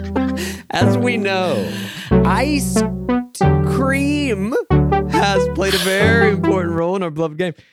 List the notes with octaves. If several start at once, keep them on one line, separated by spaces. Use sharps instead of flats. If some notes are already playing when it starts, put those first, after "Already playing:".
Already playing: E2 G3
C4
A2 G3 B3
C2 C3 F#3 A3
A3
B3
E2 D3 F#3 G4
D2 D3 F#3 F#4
G4
A4
B4
F#2 E3 G3 A4
G4
E4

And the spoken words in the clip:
As we know, ice cream has played a very important role in our beloved game.